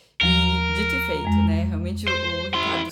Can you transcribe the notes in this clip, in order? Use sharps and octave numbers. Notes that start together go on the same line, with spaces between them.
D#2 F3 A#4
F2 G#3
C5
E4 C6